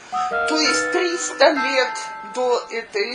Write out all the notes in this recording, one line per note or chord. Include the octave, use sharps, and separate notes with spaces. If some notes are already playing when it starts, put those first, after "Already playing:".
F#5 D#6 E6
A#4 D#5 F5 F6
D#4 B4 E6 F6 A6 C#7
A5 E6 G6 C7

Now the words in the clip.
то есть 300 лет до этой